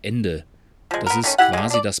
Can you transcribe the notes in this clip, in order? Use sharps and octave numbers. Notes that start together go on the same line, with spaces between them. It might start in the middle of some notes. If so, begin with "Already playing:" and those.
F3 G#3
B3 A#4
D#3 A3 C#4
E4 G4 F#5
D3 G#3
D4 D5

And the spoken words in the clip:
Ende. Das ist quasi das